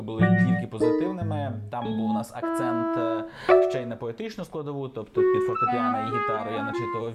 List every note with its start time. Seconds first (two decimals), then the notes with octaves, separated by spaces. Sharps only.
0.19 A2 F3 F#3 D5 F#5 A#6
0.80 D#4 A4 A#4 B5
1.21 G#2
1.82 A3 G#5
2.43 E4
3.49 F#4 D5 E5
5.16 F#4
5.55 E6
5.66 B3
5.93 C4
6.11 G#4
6.37 A#3
6.55 C#4
6.73 F4